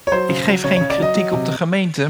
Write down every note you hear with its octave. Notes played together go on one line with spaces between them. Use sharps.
C#5
F#3 C5
C#3
F#3
C#3 C#5
C#5
C#3
D5
F#3 D#5
F#3
C3